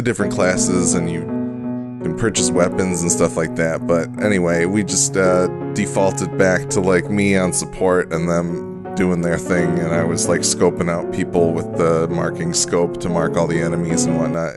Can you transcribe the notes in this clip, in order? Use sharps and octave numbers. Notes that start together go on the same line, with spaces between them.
B2 G#3
G#3
B2 A3
B3
B2 A3
B2
B2
F#3
F#3 B3
C#4
F#3 G#4
A4
B2 G#4
B2
B2
B2
C#3 G#4
C#3
F3 G#4
C#3
C#3 G#4
C#3
C#3 A4
C#3
F#3 G#4
F#3
F#3
F#3
F#3 F#4
F#3
D4
F#3 F4
A2
C#4
F#3 D4
F#3
F#3 F4
A2
C#3 C#4
F3
F3
F3
G#3
C#3 A3
F3
C#3 B3
C#4